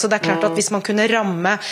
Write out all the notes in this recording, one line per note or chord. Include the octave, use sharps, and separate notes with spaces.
E3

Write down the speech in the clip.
Så det er klart at Hvis man kunne ramme